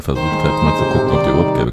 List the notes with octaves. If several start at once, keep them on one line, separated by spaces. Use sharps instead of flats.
D#3 C5
G#3
D#4
G#3
C3
C3
D#3 D5
D#4
G3